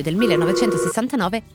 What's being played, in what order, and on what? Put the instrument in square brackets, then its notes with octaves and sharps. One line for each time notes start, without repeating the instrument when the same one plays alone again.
[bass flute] F4 [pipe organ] F#4 A#4 B4